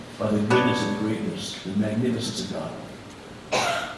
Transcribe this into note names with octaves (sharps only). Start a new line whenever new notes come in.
B3 D4 C#5